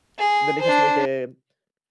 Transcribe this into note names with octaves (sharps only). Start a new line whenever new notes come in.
G#4
D4 C5